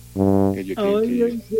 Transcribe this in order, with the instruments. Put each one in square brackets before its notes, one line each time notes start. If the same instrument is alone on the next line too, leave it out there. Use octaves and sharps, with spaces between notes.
[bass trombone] G2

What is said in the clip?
Que yo, que,